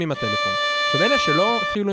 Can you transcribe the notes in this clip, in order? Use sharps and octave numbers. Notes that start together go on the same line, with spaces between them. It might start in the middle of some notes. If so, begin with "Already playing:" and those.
D5